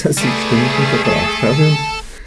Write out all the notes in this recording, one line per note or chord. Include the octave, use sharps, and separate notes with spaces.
G3 A3 B3 G#4
A4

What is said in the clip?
dass ich Stunden verbracht habe und